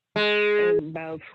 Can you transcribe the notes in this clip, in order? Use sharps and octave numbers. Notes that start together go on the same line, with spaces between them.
G#3